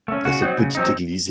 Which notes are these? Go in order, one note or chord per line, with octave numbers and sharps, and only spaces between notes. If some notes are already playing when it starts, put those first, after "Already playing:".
A3 C#4
C#3 F#4
F#3 C4 D#4
C#3
F#3 C4 D#4